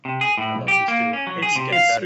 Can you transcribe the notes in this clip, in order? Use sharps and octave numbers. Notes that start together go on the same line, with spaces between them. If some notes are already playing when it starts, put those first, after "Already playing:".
C3
G#4
A2
B1
G4
A#3
C#4
F#3
G#4
C3
F5